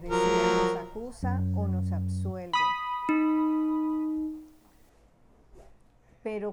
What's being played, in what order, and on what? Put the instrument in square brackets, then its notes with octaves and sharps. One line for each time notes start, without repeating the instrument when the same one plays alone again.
[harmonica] F3 F#3 A#4
[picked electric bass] F#2
[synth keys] B5 D#6
[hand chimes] D#4